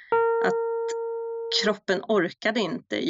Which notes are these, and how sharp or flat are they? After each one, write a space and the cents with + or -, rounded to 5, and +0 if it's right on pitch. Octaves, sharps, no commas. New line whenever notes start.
A#4 -20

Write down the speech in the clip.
att kroppen orkade inte.